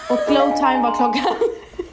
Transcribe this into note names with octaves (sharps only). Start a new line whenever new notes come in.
D#5
D5
D4 F4 G#4 D#5
F5
G#5
A#5
G#5
C6
G#5